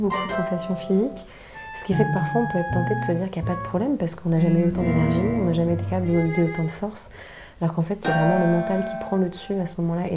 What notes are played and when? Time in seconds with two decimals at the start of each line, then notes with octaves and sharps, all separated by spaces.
0.10 F#3 D5 A#5 C6
0.29 G4 C5 E5
1.54 A5
1.91 D3 D#3 F3 G#5
2.70 B2 A3
3.42 A2 C#5
4.36 F#3
4.74 E2 A#2
5.62 G2
6.05 G#4
8.05 A3 F4 D5 G5 A#5